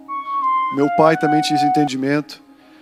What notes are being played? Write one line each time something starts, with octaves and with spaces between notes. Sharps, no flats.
C#6
C6
F5
F#5